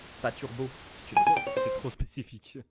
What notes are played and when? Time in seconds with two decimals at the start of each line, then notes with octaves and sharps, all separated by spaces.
1.17 G#5
1.27 G#5
1.37 G5
1.47 C#5
1.57 C5